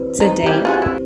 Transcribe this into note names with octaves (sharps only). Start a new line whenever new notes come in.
D#4
E3 G3 E4
F4 F#4 G#4
E4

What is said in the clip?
today,